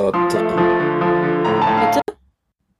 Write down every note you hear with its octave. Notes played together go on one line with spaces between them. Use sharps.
F3 C6
A3
F3
D3
F3
D3
A2 A#5
A5
A2
F5